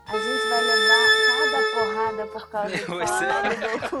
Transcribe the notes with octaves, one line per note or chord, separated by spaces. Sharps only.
A4 A6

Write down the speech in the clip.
A gente vai levar cada porrada por causa do Goku.